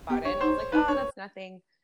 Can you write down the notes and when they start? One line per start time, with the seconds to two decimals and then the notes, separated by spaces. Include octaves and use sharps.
0.09 B3 G4
0.25 D4 C#5
0.40 D#4 C5
0.72 D#4 B4
0.88 D4 C#5